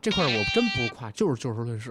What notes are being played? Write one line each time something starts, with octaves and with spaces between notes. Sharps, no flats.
A#4
B3
G3
G4